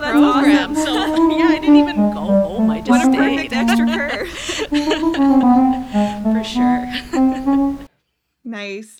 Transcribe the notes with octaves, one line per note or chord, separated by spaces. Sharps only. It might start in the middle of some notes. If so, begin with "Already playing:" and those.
D4
C#4
D4
D#4
D#4
E4
D#4
E4
D#4
D4
G#3
G3
A3
B3
C4
C#4
A#3
D4
D#4
E4
C#4
C4
B3
C4
G#3
A3
B3
C4
C#4